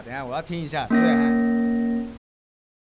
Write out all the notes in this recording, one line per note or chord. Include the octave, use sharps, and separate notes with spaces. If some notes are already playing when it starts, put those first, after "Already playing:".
A#3 C#4 A#6